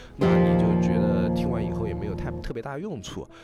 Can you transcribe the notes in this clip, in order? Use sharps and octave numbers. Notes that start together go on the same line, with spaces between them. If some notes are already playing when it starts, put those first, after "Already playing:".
D#2 A#2 F3 G4 C5